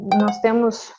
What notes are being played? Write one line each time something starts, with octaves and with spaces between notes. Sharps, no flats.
G5
C5
F#5